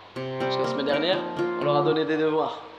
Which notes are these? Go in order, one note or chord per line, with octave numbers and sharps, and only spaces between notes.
C3
G3 C4
A#3
D#4 A#4
F3
A#3 F4
D3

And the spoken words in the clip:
Parce que la semaine dernière, on leur a donné des devoirs